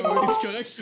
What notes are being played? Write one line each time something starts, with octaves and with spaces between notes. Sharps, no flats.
D#5
G#4
C5
G4
A4